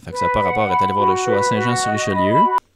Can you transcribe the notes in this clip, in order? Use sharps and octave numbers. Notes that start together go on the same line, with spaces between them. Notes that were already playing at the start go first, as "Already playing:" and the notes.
B4
F#5
B5
F#4
B4
F#4
D#5
B5
F#4